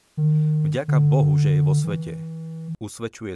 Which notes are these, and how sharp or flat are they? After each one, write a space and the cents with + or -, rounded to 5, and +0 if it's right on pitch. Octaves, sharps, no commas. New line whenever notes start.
D#3 -25
D3 +0
E3 -30